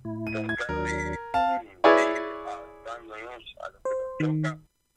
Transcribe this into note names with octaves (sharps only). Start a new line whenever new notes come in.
A2 E4
D#7
G#6
D#2 F#3 D4 A#4
C4 F5 A5
E4 G#4 B4 C#5 D5
C5
D#3